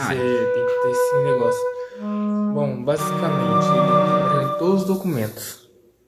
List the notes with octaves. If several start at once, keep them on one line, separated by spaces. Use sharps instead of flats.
B4
G#3
D3 D#3 F#3 D4 D6